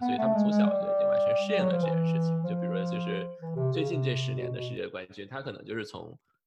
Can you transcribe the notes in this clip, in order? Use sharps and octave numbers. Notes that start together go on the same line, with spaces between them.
B3
A3
G#3
G#3
G3
G3
G3
F#3
F3
E3
F3
E3
C3
C#3
C3
B2
B2